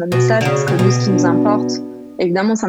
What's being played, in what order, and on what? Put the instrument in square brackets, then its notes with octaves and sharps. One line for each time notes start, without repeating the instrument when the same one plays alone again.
[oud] B2 [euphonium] F#4
[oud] D3
C#3
C#3
[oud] B2 [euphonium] F#4
[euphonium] D4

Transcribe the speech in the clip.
notre message parce que nous, ce qui nous importe, évidemment, ça